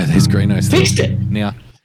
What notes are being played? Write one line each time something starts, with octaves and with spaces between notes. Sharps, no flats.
B1 G2 D#3